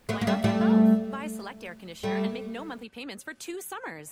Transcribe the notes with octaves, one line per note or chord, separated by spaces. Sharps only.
A3 B3
A#3
G3 A3
G3 A3
G3 A3